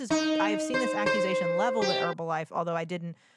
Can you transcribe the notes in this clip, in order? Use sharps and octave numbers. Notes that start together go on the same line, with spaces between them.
D#4
C5
C5
G4